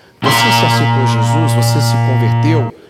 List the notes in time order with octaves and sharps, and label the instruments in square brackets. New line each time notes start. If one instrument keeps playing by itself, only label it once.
[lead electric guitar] A#2 C6